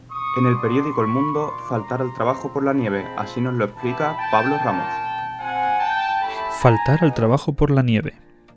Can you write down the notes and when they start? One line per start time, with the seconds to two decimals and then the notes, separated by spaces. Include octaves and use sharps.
0.11 C#6 D#6
0.51 B3 D4 G4 C6 D6
0.92 B5 C#6
1.33 A#3 D4 F4 C6 D6
1.73 A#5 C6
2.14 G#3 C4 F4
2.54 A5 B5
2.95 G#3 C4 F4
3.76 B3 E4 G4 A5 B5
4.17 G5 A5
4.57 A#3 C#4 F4 G5 A5
5.39 C4 F4 F#5 G#5
5.80 G5 A5
6.20 A3 C#4 E4 G4 A5 B5
6.61 G#5 A#5
7.01 B3 D#4 F#4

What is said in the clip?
En el periódico El Mundo, faltar al trabajo por la nieve, así nos lo explica Pablo Ramos. Faltar al trabajo por la nieve.